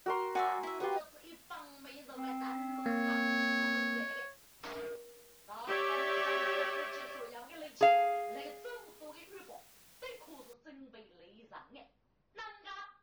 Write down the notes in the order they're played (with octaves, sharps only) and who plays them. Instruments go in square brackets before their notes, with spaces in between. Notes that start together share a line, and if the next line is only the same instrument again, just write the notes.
[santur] F#4 A#4 C6
[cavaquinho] F#4 D5 E5 [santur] G#5
[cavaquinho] E4 E5
[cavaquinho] F4 C#6 [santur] G4 B4 F#5
[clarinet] C4
[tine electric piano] A#3 [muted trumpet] C#5
[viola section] G4 C#5 D5 E5
[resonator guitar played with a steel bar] G#4 F5